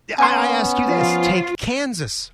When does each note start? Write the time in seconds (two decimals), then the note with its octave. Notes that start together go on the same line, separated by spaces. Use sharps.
0.18 B3 C#4 G#5 C6
0.88 F3 F4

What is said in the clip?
I, I ask you this: take Kansas.